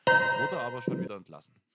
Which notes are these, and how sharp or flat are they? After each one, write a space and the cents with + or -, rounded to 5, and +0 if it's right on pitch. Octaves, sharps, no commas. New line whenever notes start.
C5 -30 A#5 +5